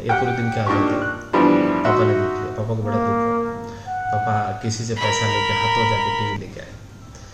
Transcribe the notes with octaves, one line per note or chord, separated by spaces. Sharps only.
G4 F#5 G5
A#2 D4 D#4 G4 C#6
F#6
D3 E3 F3 G3 B3 D4
D#4 F#4 E5 F#5 C6
A#3
F#5
A#4 B5